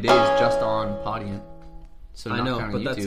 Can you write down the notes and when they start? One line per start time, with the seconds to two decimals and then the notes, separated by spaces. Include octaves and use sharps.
0.08 E3 C#4 G#4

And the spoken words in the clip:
days just on Podiant. So I know, but that's